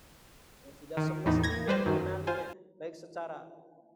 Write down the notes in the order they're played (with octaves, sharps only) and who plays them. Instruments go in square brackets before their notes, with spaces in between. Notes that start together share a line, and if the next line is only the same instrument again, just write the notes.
[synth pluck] D#3
E2 A2 E3 B3 D#4
G#6 A#6
G3 B4 C5
F#2 D#3 F#3
F4 C5 G#5